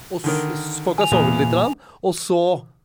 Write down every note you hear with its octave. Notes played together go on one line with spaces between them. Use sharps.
D3 D#3 A#4
G#5 F7
E2 A#2